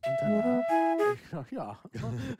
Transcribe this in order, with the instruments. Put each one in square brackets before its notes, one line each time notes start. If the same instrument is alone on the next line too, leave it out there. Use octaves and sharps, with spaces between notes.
[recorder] E5
[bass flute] G#3
B3
[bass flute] E4 [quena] G#5
[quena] G#4